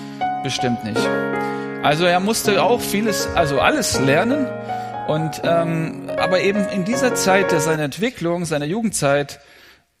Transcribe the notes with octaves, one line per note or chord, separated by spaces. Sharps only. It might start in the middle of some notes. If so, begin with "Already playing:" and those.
Already playing: C#3 G#3
F#5
F#5
C#3 G#3 A#4
C#5
A#4
G#4
C#3 G#3
C#5
A#4
C#5
D#5
A#2 G#3 A#4
D#5
F#5
G#5
F#5
C#3 F#3 D#5
D#5
C#5
D#5
C#3 F#3 C#5
A#4
A#4
C#5
A#4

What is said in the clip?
Bestimmt nicht. Also er musste auch vieles, also alles lernen. Und ähm, aber eben in dieser Zeit der seiner Entwicklung, seiner Jugendzeit,